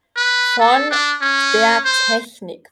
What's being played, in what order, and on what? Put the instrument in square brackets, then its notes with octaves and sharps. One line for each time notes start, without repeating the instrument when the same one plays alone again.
[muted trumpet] B4
A4
D4
C#4
C5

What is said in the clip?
von der Technik?